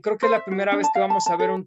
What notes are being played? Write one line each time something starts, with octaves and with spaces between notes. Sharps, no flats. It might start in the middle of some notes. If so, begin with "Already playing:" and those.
C5
E5
F#4
D4
A5
F5
A5
A5
A4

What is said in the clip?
creo que es la primera vez que vamos a ver un